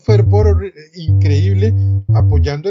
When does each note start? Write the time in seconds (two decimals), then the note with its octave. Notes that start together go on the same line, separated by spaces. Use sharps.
0.08 A2
0.26 G2
0.43 E2
1.08 G2
2.09 A2
2.20 G2
2.33 E2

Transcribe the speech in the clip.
fervor increíble apoyando